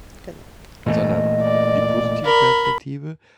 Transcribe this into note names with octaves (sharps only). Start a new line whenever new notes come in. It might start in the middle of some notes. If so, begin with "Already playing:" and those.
A#2 E3 A3 D#5
D5
A#4 B5